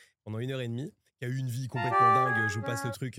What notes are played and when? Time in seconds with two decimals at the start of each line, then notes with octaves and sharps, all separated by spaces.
1.75 F4 A5 A#5
1.91 G4 D5
2.24 G#4
2.62 C#4